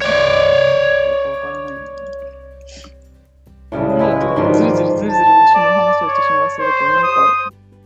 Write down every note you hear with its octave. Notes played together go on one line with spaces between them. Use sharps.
C#5 D5
A2 C#3 G3 A3
G#3 E4 B4
F#4
G#2 D#3 F3 G3
A5
D5
C#5
C5
D#6